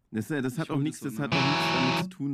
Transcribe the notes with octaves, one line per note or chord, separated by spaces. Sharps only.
E3 F#3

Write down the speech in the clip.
Das, äh, das Ich hat auch nichts, das das hat auch nichts damit zu tun,